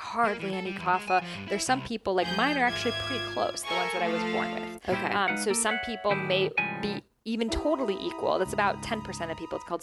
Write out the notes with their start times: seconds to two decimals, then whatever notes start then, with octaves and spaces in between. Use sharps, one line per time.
0.25 A#3
0.39 E3
0.53 A4
0.66 G3
0.78 E2
0.93 G#3
1.08 G#5
1.22 F3
1.34 G2
1.48 E4
1.67 C2
2.20 D2 F3 G#4 G6
2.66 G#1 F4 E5 D6 G#6
3.64 G4 A4 A#4 E5 G#5 C#6
3.96 F3 A3 A4 F5
4.91 A#2 G3 E4 G4 C5
5.28 G#3 D#4 B4 F5 F#5
5.50 A#3 A4
5.67 C#5 E5 F#5
6.10 A2 D3 D#3 E4 G4 G#4
6.58 C#2 A2 F3 G3 G#3 G#5
7.48 E4 G4 A#5 B5 D#6
8.46 C#2 G#2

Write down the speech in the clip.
hardly any kapha. There's some people like mine are actually pretty close, the ones that I was born with. Okay. Um, so some people may be even totally equal. That's about 10% of people. It's called